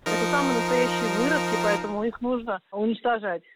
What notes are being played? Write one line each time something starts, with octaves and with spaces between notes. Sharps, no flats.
F3 D#4 A#4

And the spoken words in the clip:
Это самые настоящие выродки, поэтому их нужно уничтожать.